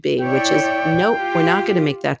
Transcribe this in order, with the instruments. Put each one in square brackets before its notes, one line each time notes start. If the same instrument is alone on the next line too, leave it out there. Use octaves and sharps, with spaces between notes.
[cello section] E4 C#5 D5 [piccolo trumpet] G5
[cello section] F4 G4